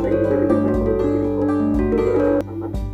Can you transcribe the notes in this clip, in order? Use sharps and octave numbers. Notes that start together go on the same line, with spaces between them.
C5
A4 C#5
D4
A3
F#4
A4
D4
A4
D4
A3
F#4
A#4
A4
B4
D4 C#5